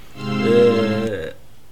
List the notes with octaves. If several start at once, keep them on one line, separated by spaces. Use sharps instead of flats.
G#2 C3 F5 C6 E6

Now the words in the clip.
É,